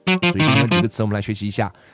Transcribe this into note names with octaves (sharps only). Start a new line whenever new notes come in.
F#3
F3
D#3
C3
C#3
F3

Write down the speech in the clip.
所以这边有几个词，我们来学习一下。